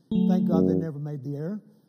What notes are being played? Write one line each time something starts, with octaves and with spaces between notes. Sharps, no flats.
F#3 A3
F#2